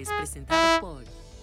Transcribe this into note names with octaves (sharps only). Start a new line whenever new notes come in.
G#4
E4